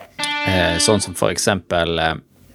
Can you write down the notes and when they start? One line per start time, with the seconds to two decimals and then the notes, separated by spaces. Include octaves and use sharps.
0.20 D4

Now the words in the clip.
eh, sånn som for eksempel eh,